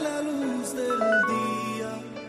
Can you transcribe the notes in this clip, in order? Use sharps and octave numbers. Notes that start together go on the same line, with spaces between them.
E6
E5
F#6
C#6